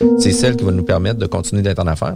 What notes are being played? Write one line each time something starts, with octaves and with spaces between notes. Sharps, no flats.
A#3 B3 A#4